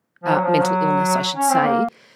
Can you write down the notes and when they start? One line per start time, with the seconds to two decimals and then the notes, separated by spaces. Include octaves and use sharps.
0.23 F3
0.33 F#3
0.44 F3
0.61 F#3
1.37 C#4
1.51 C4
1.64 A#3